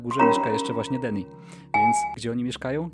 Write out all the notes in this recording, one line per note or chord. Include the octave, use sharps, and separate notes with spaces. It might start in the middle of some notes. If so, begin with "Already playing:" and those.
C6
C#4 F4 A#4 C#5 A#5
G#5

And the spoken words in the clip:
górze mieszka jeszcze właśnie Denny. Więc gdzie oni mieszkają?